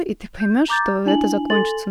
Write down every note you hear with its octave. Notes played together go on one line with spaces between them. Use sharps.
G6
A#5 D6 G6 A6
D4 E4 G#5 F#7
A4 G#5 C6 A6 F#7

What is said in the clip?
и ты поймешь, что это закончится.